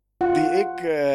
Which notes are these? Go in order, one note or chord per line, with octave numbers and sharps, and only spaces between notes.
F4 F#5